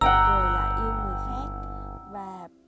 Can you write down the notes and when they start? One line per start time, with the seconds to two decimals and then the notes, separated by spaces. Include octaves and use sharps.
0.01 G1 F#5 G5 A#5 E6